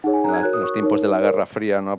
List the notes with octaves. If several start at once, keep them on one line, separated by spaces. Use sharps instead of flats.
D#4 G#4 C#5 F#5
G#5
A#5
F#6
G#6
F#4 A#4 C#5 F#6
D#6
C#6
D#4 A#4 C#5
A#4 C#5